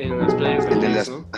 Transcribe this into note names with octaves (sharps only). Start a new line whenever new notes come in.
B4
B2 F#3 D#4
G#4
B1 F#4
G#4
B2 F#3 D#4 G#4
F#4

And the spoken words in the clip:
En las playas de En el, Añez, las- ¿no?